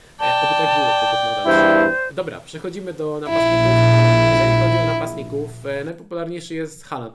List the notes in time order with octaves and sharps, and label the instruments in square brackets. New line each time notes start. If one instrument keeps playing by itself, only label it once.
[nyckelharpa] D5 G5 [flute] A5
[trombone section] E2 G2 E4 [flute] C5
[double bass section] A#1 [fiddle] E4